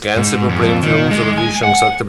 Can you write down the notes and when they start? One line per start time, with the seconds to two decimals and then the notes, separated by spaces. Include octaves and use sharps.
0.17 G#2
0.49 F2
0.83 D#3
1.11 G#3
1.38 G#5
1.63 F#5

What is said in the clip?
kleinste Problem für uns. Aber wie ich schon gesagt habe,